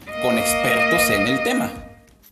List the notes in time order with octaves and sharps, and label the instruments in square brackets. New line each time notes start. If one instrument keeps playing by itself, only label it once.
[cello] A#3 D#5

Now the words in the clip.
con expertos en el tema.